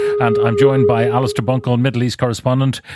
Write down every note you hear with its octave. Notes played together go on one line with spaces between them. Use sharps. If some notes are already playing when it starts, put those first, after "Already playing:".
Already playing: G#4